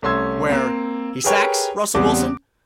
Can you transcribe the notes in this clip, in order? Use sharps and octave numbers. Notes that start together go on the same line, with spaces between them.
C2 A3 C#4 C6 E6 G#6
A#3 C4
G4 G#4 A#4 B4 C#5 G5
E2 C#3 G3 B3 C4 D6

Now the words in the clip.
where he sacks Russell Wilson,